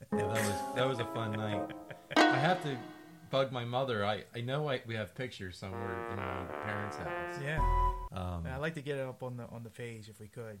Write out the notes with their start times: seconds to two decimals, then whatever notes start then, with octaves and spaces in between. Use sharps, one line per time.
0.12 C3 G#3 C#4
0.94 C#3 E4
1.48 A2 F3 D#4
2.16 D#4 F4 F#4
5.72 A#2
6.17 C2
6.49 D2
7.06 F3
7.58 E1 F#3 B5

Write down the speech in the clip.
Yeah, that was that was a fun night. I have to bug my mother. I I know I, we have pictures somewhere in my parents' house. Yeah, Um, I'd like to get it up on the on the page if we could.